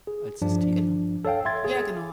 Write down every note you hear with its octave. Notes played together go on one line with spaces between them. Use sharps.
G#4
G2 F3 D4
A4 C#5 F5 G5
E5 C6 G#6 A6
G#4